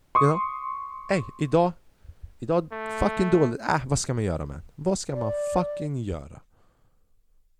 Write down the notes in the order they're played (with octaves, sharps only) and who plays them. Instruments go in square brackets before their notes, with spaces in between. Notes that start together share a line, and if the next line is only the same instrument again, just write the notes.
[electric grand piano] C6 C#6 D#6
[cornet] A3
[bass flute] D5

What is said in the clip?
You know? Ey, idag Idag, fucking dåligt. Äh, vad ska man göra man? Vad ska man fucking göra?